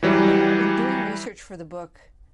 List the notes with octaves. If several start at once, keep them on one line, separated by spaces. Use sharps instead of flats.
E3 F#3 G3